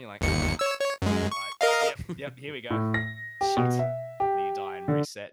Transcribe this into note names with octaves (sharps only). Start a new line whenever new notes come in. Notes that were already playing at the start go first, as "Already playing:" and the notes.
G1 D#2 C#7
C#5 E6
C#5
F#2 G#3
C#6
A#4 D#5 F5
A2
A#6
G4
B2
E5
G4
D3